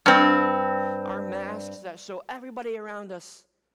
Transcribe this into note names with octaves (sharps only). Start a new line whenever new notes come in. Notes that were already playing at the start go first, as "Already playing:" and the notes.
G2 C4